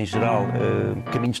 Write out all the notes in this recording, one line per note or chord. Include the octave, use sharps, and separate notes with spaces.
B2 F#3 A#3 F#4
D5
C#3 E3 A#3 C#4 D5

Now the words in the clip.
em geral, eh, caminhos